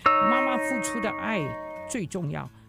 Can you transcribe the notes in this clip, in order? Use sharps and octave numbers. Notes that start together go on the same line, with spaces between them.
D#4 C#5 E6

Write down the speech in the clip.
妈妈付出的爱最重要，